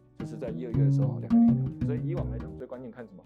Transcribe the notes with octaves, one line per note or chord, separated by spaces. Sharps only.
D#3
E3
C#3
A#1
A#3
C3
D#3
B2
C#3
B1
D#2